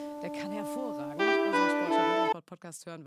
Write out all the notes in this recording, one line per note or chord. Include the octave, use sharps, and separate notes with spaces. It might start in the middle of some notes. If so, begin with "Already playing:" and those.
Already playing: D4
E4 G4
D4 B4
E4 A4